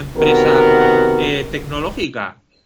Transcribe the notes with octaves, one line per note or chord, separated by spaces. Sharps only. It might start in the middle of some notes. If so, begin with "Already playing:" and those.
C3 D#3 B3 F#4 A#4